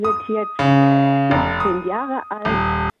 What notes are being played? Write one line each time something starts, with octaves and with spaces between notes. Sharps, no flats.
D#6
C#3
F1
D#6
D#1